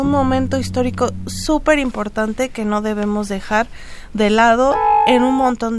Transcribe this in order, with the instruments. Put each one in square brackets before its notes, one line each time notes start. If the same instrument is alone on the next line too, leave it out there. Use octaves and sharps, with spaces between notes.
[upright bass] F#2 A2
[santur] A4 B4 G#5 A5